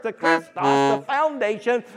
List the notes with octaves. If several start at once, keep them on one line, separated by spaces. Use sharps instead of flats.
E3
C#3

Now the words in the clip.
the Christos, the foundation,